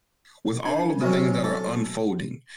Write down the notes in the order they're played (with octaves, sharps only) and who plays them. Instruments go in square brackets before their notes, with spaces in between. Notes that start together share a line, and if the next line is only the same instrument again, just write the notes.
[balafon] D4 A#4 [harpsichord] G#5
[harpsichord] C3 D#3 C#4 [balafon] F#3 F#4
[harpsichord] A4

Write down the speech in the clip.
With all of the things that are unfolding,